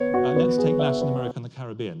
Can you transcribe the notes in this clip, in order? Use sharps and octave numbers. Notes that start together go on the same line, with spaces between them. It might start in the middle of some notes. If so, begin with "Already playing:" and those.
Already playing: B3 C#5
F#4
B3
G#4
E5
B4